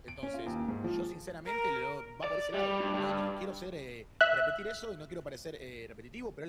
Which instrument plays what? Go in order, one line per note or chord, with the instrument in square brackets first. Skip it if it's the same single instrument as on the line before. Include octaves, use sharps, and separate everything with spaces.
[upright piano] D7
C#4
F4
D#2
G#2
F3
[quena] A#4
[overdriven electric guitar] D5
G3
G2
G2
[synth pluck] E5 F#6